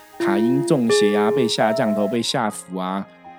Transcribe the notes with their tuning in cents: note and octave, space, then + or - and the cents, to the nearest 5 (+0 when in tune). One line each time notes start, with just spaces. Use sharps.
F4 -30
G#4 +5
E5 +0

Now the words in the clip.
卡因中邪啊，被下降头、被下符啊。